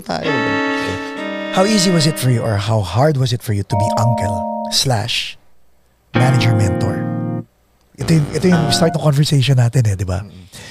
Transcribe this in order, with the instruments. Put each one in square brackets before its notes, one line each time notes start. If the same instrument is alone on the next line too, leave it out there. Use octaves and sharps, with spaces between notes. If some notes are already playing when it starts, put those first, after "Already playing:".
[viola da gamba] C#4 D#4 A4
G3 D#4
[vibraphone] A3 D5 D#5 F5 A#5
[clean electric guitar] A#2 D#3 F3 C4
[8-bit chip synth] A#1 G2
[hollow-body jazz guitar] F#2 [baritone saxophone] A#2 [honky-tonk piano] F5 F#6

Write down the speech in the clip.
tayo, gano'n. So, How easy was it for you or how hard was it for you to be uncle slash manager mentor? Ito yung, ito yung start ng conversation natin eh, di ba?